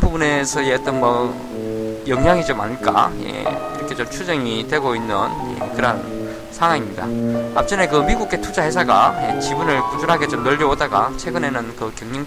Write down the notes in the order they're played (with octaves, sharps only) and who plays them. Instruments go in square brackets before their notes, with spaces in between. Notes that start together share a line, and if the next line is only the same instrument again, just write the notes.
[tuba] C3 [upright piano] A5
[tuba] C#3 [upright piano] A5
[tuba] C3 [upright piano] E5
[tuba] B2
A2
[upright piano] E5
[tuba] G#2
G#2
[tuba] C#3 [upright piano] D#5
[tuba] D3
C#3
C3
[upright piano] G#5
A#5
A5
[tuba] B2 [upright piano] G5
[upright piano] D#5
[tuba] A#2
[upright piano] D5
[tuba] A2
A2
A#2
[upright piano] D5
D5
F5
[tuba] G2 [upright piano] F#5
[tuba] G#2
B2
[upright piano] F5
F#5
[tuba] C#3 [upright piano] G5
[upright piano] A5
B5
C#6
[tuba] D3 [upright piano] C#6
[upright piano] D6
[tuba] D3
[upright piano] E6
[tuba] C#3 [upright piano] C6
[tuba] C3
B2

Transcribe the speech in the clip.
부분에서의 어떤 뭐 영향이 좀 아닐까 예, 이렇게 좀 추정이 되고 있는 예, 그런 상황입니다. 앞전에 그 미국계 투자 회사가 예, 지분을 꾸준하게 좀 늘려오다가 최근에는 그 경영